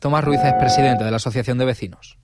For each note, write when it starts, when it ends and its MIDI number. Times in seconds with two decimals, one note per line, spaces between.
0.24 0.98 30
0.24 0.98 45
0.24 0.98 72
0.24 0.98 78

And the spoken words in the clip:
Tomás Ruiz es presidente de la Asociación de Vecinos.